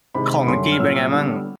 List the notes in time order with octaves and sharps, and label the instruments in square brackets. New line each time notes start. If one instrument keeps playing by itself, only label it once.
[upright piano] C3 D#3 G#3 B5
B5
F#2 D3 G3 C6
F6
A#2 F#3 A#3 C#4 E6
E6
D3 G3 B3 D4